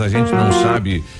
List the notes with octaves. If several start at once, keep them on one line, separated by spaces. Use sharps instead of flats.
A#3
F#3
F4